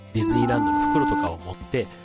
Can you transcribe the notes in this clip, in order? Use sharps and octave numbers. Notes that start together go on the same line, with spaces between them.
E4
D4
C4
D4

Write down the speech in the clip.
ディズニーランドの袋とかを持って、